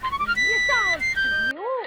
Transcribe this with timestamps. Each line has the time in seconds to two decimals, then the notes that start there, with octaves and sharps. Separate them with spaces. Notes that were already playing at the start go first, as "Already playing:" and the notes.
0.03 C6
0.11 C#6
0.19 D6
0.27 F6
0.36 B6
1.00 C7
1.16 G6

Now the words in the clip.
一上吃酒，